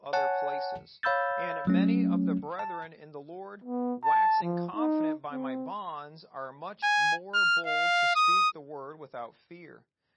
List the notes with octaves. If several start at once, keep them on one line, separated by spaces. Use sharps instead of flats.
C#5 F#5 G#5 A5
C#5 F5 B5 E6 G6 A6
F#3 A3 C#4
A5
B3
A5
F3
D#4
C4
G#5
F6
F5
D#6